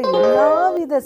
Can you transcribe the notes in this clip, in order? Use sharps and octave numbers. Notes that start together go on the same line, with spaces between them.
C5
G#4
D#5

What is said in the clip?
எல்லாவித